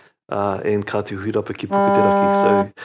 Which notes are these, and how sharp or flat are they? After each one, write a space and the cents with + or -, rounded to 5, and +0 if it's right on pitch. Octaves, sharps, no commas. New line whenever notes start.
G3 +25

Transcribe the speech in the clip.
uh, and Kati Hurapa ki Pukuteraki. So